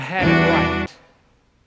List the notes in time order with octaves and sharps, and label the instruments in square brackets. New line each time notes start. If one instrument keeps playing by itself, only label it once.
[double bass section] E2 E3 G3 [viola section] D4 F#4